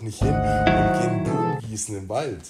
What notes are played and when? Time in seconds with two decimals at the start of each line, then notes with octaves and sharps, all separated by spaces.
0.21 G#1 D2 G#2 C5 D#5 F#5
0.67 D#3 F#3 E4
1.26 G#2 B2 G#4 A4